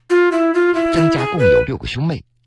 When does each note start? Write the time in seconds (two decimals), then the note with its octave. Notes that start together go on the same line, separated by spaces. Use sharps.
0.10 F4
0.32 E4
0.54 F4
0.75 E4
0.96 E4
1.18 G#4
1.39 B4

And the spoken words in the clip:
曾家共有六个兄妹，